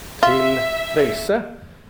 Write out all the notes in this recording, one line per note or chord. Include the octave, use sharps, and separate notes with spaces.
F4 E5